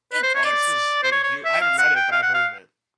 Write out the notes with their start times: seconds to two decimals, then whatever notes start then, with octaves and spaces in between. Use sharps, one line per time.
0.13 B4
0.23 C5
0.35 C#5
0.45 D5
1.03 C5
1.12 C#5
1.23 C#5
1.45 E5
1.61 F5
1.78 F#5
1.95 G5
2.12 F5
2.22 F#5
2.34 F5